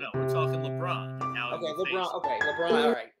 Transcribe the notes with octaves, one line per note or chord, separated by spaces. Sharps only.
C3
D6
A5
G#6
A#3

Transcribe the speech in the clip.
no, we're talking LeBron and how Okay, would face- LeBron. Okay, LeBron. All right.